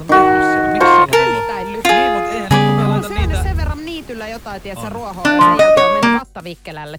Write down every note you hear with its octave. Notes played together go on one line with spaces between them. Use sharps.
D#3 F#4
F4 C5 A#5 C#6
A#4 A5
F4 G#4
C#3 G3 B3 G#4 B5 D6
F#1 D#2
D4
F3
D#5
C#5
A#3